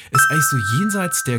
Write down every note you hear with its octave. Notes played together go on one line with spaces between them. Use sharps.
E6 G6